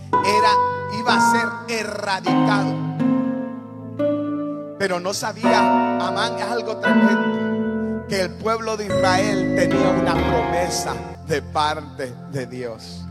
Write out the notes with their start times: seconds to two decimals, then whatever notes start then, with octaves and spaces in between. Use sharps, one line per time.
0.13 B4
1.08 A#3
2.26 D#3 C4 D#4 F#5 C6
2.99 A#3 C4
3.99 D4
5.43 B3 F#4 D5 E5 F5 A#5
6.83 A3 A#3 B4 E5 F#6
8.90 G#1 G#2 C#5 B6
9.71 E3 C#4 G4 C5
10.15 D#2 F#3 A#3 F4 G#5